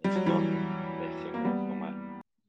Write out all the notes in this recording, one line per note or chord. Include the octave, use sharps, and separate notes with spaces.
G3
F#3
E3 G3
A#3
G3 B3